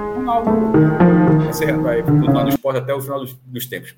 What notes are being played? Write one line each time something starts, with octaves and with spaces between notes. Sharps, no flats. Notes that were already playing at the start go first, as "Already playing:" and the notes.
Already playing: G#3
A3
D#3
F3
D#3
D3
C#3